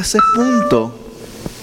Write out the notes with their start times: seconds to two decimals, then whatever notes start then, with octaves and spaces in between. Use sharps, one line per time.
0.19 E6
0.41 D5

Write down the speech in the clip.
ese punto,